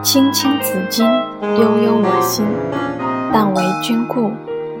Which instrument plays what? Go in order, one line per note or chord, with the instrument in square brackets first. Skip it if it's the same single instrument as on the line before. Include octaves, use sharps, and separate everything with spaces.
[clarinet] E4
D#4
C5
E5
[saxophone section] G#3
F3 F#3 C#4 G4
E2 C#3 E3
E2 C#4 D4
C3 D#5
D#2 D3
[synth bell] F5 G#5 E6 F#6 D#7